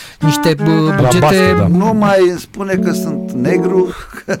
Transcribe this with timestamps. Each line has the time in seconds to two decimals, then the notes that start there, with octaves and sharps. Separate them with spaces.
0.22 D4
0.58 G#3
0.85 G3
1.07 F4
1.36 G#4
2.74 F#3 A3
3.45 F3 C#4 E4 F#4 A4 A#4